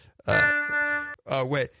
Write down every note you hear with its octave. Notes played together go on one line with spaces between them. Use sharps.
D4
D4